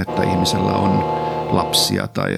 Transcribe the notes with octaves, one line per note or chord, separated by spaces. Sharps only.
D#2 B2 F3